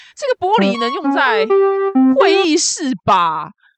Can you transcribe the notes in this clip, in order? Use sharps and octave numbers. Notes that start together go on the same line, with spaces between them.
G3
C#6
C#4
A4
G4
C4
G4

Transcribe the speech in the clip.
这个玻璃能用在会议室吧，